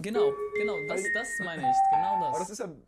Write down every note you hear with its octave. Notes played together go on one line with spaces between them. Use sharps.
G#4
C7
A#6
G5
A5